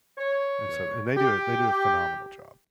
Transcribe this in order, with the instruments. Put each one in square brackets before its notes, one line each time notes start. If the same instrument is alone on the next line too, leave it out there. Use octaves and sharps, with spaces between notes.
[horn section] C#5
G4